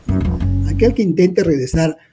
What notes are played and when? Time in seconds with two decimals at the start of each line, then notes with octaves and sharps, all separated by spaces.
0.09 F#2
0.20 D#1 F3
0.40 F#1 C#4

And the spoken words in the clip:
¿no? Aquel que intente regresar